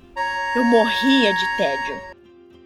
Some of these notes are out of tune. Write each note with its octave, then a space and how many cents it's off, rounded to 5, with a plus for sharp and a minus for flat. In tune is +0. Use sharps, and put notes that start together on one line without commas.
C#5 +0 A#5 +0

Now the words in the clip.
Eu morria de tédio.